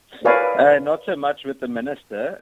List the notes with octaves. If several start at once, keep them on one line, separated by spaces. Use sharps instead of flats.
A#4 B4 C#5 D5 F5 G#5